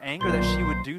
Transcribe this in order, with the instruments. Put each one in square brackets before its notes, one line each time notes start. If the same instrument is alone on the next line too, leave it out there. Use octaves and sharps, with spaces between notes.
[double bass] B1 D#3 [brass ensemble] A#2 [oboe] C5 [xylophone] C6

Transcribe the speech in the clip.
anger that she would do